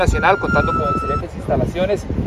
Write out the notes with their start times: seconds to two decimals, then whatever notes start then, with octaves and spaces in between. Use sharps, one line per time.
0.13 F6
0.29 F6
0.45 F6
0.61 E6
0.85 E6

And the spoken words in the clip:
Nacional, contando con excelentes instalaciones,